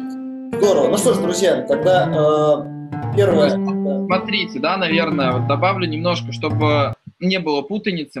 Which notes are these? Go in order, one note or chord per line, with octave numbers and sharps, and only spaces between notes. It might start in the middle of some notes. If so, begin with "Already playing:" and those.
Already playing: C4
A#3
A3
A#3
A3
G3
F3
G3
A3
A#3
D3
D3
E3
D3
D3
A#2
A2
G3
A3
G3
F3
D3
A#2
A2
A2
A#2